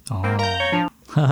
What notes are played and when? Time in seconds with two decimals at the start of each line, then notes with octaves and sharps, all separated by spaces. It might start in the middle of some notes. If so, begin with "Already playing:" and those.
0.24 A#3 C4
0.39 A#4 F5 A#5 G6
0.60 C#5
0.72 F3 D4 A5 F7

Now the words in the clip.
哦，